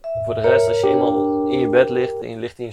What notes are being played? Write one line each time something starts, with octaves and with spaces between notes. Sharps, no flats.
E5
A#4 C#5
D4 G4